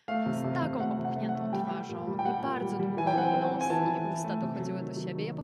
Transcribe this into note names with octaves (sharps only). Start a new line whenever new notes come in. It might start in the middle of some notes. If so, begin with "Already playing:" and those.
A3 F5
C3
C3
C3
A3 F#5
C3
F#5
A3
F#5
A3
G3 G5
G3
A#2
G3
G5
G3 F#5
A#2
G3
G3
E3 G#5
G5
C4 F#5
G5
C4
C4
G#5
E3 A5
E3
E3
A3
C3
F#3
D#3
F#3
D#3